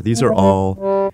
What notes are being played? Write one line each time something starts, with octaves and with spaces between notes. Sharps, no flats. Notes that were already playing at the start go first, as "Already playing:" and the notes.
A#3
A3
G3
G3